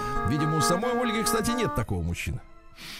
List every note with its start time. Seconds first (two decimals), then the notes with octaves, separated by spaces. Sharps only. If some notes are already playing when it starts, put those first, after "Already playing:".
Already playing: G#4
0.15 A#3
0.38 G#4
0.59 A#3
0.82 A#3
1.03 G#4
1.25 A#3
1.47 D4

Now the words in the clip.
Видимо, у самой Ольги, кстати, нет такого мужчины.